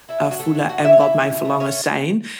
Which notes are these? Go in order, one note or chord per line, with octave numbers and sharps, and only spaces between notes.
A3 E4 E5
F#3
F#4
A2 A3 A4
A2
A3 F#4 F#5
F#3 E4 E5
C#5
A2 E4 E5
A2
B2
A3
A3 C#4 C#5